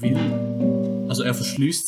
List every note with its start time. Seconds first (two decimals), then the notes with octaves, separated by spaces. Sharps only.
0.03 A#2 G3 B3 D5
0.32 D5
0.60 A#2 G3 B3 C#5